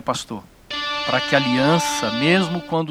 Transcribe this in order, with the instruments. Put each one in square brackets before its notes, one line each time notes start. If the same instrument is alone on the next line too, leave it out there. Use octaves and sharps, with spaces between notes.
[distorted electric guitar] D4 D5